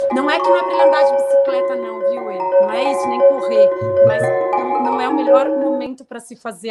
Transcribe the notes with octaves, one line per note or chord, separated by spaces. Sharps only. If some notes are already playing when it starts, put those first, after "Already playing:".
Already playing: C#5
F#4 G#5
F#4
C#6
C#5 A#5
F#4
A#5
C#5 G#5
C#5
C#5
C#5
F#4
F#4
F#4
C#5
F#4 F#5
F#4
A#5
C#5
A#5
F#4
F#5
F#4 G#5
F#4
C#5
F#4
C#5
F#4
F#4
C#5
A#4 D#5
F#4 F#5
F#4
G#5
F#4 F#5
A#4
A#5
G#4 G#5
D#4
C#5
D#4
D#4